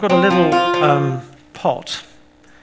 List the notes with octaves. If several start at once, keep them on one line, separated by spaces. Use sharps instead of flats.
C4
F3
F4
F3